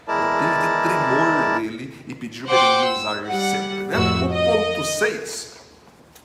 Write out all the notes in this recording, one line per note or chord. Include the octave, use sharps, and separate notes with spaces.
E2 G#3 E4 A#4 D5 A5
C5 F#5 G5 C6 D6
E6
G3 F#5
F2 A2 F#4 E6
D#5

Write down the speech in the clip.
Eu tenho que ter tremor dele e pedir para ele me usar sempre. Né? O ponto 6